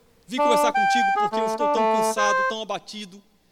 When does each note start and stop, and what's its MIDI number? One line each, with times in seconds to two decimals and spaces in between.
0.38 0.69 62
0.75 1.14 79
1.16 1.26 68
1.32 1.55 57
1.59 1.75 62
1.76 2.11 57
2.17 2.50 72